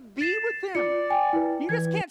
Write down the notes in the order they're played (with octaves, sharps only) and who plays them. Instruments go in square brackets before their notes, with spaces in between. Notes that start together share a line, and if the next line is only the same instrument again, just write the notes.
[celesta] A6 C7 E7
[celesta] F4 C#7 [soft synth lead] D5
[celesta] G5 G#5
E4 B4
[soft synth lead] E3 [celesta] G#6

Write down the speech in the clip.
be with Him. You just can't